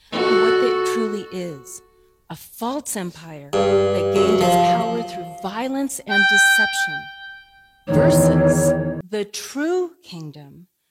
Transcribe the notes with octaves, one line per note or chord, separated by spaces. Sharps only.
F#4 A4
G2
F#2
F3
G5
E2 D#3 C#5